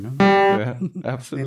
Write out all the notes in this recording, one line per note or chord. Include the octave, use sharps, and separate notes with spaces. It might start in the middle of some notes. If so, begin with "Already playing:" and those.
G3